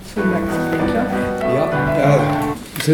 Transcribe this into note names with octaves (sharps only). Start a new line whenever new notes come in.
G2 E3 A3 B4
E2 B2 G3 B3
G2 F3 B3 D5
B2 G3 B3
B2 A3 E5
D5
D2 D3 G3 B3 B4
E5
D2 D3 A3 F5
G5
D3 A3 A5